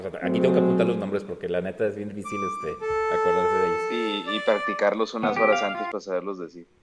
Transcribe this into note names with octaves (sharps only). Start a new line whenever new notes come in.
F#3 G#3 A3 C4
D6
A4
D5
B3
G4
F5
F4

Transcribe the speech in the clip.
aquí tengo que apuntar los nombres porque la neta es bien difícil este, acordarse de ellos. Sí, y practicarlos unas horas antes para saberlos decir.